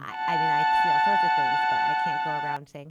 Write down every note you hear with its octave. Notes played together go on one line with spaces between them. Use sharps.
F#5 A5